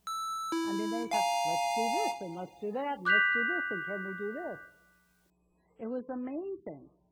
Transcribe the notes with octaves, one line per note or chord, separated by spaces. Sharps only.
E6
E4
F5 G#5 A#5
D6 F#6 G6 B6 F7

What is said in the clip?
I mean, they thought, let's do this, and let's do that, and let's do this, and can we do this? It was amazing.